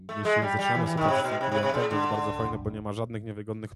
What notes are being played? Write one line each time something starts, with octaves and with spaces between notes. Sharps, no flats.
A3
G#3
G3
G3
E3
E3
D#3
B2
C3
B2
C3
C3
C3
C#3
D3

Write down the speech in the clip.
jeśli zaczynamy współpracę z tym klientem, to jest bardzo fajne, bo nie ma żadnych niewygodnych